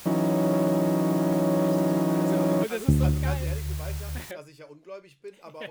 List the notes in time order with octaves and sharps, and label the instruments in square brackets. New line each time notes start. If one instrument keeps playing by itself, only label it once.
[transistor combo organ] E3 F#3 C#4 D#4
[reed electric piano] D2